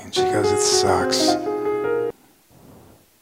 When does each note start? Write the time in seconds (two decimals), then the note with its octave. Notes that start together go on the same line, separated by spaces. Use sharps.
0.16 F#4
0.44 G#4
0.72 F#4
1.00 C4
1.20 D#4
1.28 F4
1.46 G#4
1.65 G#4
1.84 A#4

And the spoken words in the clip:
And she goes, It sucks.